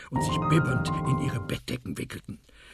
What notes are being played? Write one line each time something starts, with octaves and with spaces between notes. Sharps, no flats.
G1 F2 C3 D#3 G3 A#5
C6
D#6
F6
G1 F2 C3 D#3 G3
C6
C6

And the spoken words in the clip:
und sich bibbernd in ihre Bettdecken wickelten.